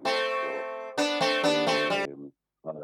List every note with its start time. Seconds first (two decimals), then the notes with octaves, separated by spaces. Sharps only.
0.05 A3 C4
0.98 B3 D4
1.20 A3 C4
1.44 B3 D4
1.66 A3 C4
1.90 G3